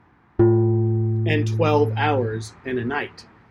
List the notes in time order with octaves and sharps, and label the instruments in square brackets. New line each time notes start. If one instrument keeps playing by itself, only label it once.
[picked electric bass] A2 [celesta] F4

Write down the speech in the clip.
and 12 hours in a night.